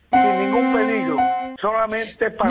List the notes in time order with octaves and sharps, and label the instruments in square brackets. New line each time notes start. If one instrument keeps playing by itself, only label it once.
[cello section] C4 [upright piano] F#5
[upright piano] F#5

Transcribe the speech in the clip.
sin ningún peligro. Solamente para...